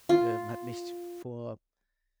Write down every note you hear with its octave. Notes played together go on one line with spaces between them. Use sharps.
F4